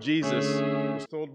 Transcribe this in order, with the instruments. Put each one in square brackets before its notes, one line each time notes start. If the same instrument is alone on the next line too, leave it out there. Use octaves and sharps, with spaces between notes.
[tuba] D3 [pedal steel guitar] A3 [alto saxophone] C#4 [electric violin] G#4 E5